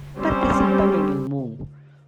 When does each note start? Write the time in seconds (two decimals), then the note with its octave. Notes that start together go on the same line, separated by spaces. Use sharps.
0.18 G3 C4 C#4 C5